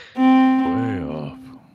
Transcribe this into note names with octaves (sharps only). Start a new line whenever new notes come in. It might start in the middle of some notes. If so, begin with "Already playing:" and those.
C4